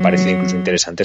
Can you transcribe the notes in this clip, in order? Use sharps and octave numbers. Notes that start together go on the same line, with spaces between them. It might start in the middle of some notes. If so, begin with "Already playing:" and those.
Already playing: F#3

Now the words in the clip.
parecido incluso interesante